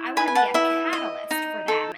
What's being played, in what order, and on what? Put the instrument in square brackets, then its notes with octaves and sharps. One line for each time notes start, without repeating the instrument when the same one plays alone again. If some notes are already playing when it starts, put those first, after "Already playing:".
Already playing: [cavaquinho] E4
B4 G#5 B5
G#5
F#5 A5
E4 E5
D#5
D#4
A4